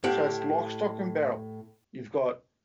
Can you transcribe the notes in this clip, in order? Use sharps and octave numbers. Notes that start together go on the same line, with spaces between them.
A2 G4 F#5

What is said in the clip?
So it's lock, stock, and barrel. You've got